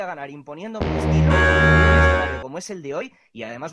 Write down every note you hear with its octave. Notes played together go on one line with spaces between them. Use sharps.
D#2
F#2 C#5